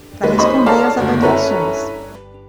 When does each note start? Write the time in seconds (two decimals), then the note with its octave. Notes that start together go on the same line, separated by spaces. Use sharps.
0.23 D#2 G#3 D#4 B4
0.38 C#4 D#4 C5 D#5 B5 C#6
0.66 A4 C#5 D5 F5 A5 A#5
0.98 F#1 D2
1.21 C#4 E4 A4 B4 C#5 A#5